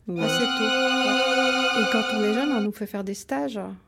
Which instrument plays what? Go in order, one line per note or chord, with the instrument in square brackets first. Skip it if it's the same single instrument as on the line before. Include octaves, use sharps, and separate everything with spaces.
[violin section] C4 F#5 D#6 F6 F#6